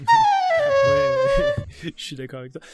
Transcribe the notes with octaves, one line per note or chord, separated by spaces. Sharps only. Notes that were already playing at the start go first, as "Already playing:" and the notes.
A#5
A5
G#5
G5
F#5
E5
D5
C#5
C5
C#5
D5